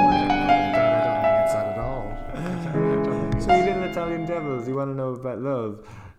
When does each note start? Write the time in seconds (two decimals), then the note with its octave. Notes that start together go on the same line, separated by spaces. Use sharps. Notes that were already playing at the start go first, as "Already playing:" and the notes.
Already playing: D3 G3 B3 G#5
0.12 G5
0.30 F#5
0.49 F5
0.73 E5
1.24 E5
2.73 C#3 E3 G#3
3.49 F5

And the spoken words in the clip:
oh, I don't know about that. I don't think it's that at all. I don't, think. So you little Italian devils, you want to know about love?